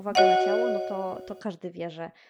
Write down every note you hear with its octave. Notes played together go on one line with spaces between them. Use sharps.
F#4 C#5 D#5 F#5